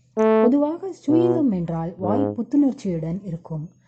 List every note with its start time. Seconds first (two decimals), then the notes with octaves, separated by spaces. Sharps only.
0.17 A3
1.09 B2
2.01 G#2